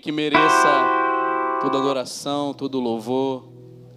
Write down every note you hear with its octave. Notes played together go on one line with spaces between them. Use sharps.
E4 F#4 G4 C5